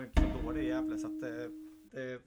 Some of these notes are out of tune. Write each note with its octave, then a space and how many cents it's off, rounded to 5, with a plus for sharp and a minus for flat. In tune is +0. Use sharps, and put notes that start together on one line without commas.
D#4 +5